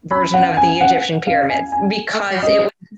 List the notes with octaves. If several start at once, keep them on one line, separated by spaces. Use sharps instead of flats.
B5
F#5
G#5
F#5
F5
G#5
G#5
D#5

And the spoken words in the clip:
version of the Egyptian pyramids because Okay. it was